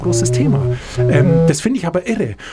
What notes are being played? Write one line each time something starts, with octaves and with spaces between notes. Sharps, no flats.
A#2
B2
D#3
C#3
B2
B2
B2
F#3
E3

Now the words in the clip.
großes Thema. Ähm, das finde ich aber irre.